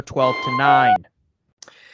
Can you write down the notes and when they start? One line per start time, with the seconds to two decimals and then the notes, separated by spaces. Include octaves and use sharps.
0.22 C6
0.65 F#5